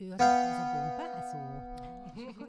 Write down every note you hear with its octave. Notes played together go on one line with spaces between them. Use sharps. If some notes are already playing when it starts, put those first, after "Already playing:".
B3 F5 G5